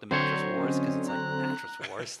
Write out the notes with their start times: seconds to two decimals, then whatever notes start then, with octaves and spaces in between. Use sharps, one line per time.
0.11 D3 F#3 C4 C5 C#5
0.55 C#4 D#5
1.08 A#5 F#6